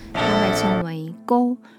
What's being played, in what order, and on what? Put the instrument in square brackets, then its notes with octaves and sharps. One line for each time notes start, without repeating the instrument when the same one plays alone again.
[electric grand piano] A#1 A5 [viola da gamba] E4 A4